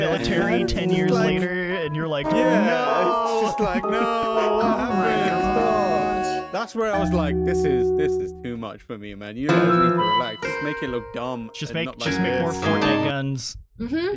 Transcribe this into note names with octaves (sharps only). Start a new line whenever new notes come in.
A#2
F#3
E4
F3 G3 A3 C4 D#4 F4 A#4
A3 C4 A#4
G#5
C#5
G4 A4 D#5
A3 F#4 A#4 C#5
D#2 F#4 C#5
D#2 F3 E5
F#4
E3 F3
E6
B5
A#4 C5
F#2 A#4 G#5
G#2 A#3 D#5 G#5 C6
D#4 D5 A5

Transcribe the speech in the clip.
military 10 years like- later and you're like yeah, no it's just like no, what Oh happened? Stop. That's where I was like, this is this is too much for me, man. You guys need to relax. Just make it look dumb. just and make not like just make more. Fortnite guns mm-hmm.